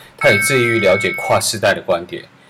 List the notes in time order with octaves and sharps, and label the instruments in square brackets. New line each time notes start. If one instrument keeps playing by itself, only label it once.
[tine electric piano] E6 G6 [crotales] C#7